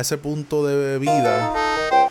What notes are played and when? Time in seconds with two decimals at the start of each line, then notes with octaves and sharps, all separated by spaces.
1.07 D#3 F4
1.24 B2 A4
1.41 D#4
1.54 D#4 A4
1.76 D#3
1.91 C#2 C5 G5